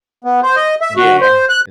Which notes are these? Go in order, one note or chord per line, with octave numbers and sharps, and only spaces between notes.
B3
C5
D#5
E5
F#4
C5
F#6